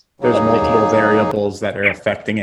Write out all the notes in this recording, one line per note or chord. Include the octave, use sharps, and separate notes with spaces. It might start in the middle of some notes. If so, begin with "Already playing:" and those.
C#3 F#3 A#3 D#4 G#4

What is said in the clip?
there's multiple variables that are affecting it.